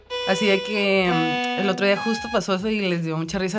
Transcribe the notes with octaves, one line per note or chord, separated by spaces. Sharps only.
B4
B3
G#5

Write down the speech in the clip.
así de que mm, el otro día justo pasó eso y les dio mucha risa